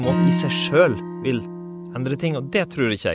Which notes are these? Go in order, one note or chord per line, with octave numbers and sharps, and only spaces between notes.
F3 D#4